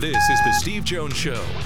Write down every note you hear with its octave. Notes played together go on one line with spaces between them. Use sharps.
G#5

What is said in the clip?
This is The Steve Jones Show